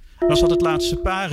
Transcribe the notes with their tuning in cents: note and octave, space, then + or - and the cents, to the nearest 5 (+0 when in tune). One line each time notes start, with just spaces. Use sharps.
F4 +0 E5 +0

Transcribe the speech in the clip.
En als dat het laatste paar